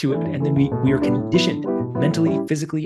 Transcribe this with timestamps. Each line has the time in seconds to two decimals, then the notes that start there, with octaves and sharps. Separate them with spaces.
0.09 E3 A3 D4
0.24 G2
0.40 E3 A3
0.56 C#2
0.71 B2 A3
0.87 D2
1.02 D3 G3 B3 D4
1.18 A2
1.33 F#3 B3 E4
1.49 D3
1.64 G3 B3 E4 G4
1.79 B2
1.95 F#3 B3 E4
2.11 A2
2.26 G3 C#4 E4 G4